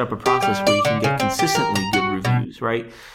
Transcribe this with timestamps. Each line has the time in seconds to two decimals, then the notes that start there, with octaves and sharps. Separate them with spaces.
0.26 G4
0.42 G3
0.67 D5
0.85 D3
1.04 C#3
1.20 C4
1.39 G4
1.55 A#4
1.76 A#5
1.93 F#4
2.25 B2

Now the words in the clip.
up a process where you can get consistently good reviews, right?